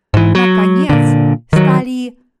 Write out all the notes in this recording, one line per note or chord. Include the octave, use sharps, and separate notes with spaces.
G#2 E3
F#3
A#2 D3
D#3 F#3